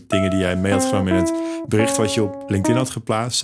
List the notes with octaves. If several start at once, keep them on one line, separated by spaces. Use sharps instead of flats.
E5
C4
E4
C#4
D#4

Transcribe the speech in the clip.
dingen die jij mee had genomen in het bericht wat je op LinkedIn had geplaatst